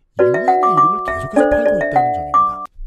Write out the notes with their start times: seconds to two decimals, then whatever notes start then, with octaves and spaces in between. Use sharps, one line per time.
0.19 F#4 B4 D5
0.34 E5
0.48 F#5
0.63 D6
0.77 D6
1.08 E5
1.36 D4 A4 C5 D5
1.52 D5
1.66 D5
1.81 E5
1.96 F#5
2.34 D6